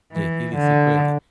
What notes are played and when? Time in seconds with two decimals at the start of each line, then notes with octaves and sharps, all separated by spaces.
0.12 E3
0.55 D3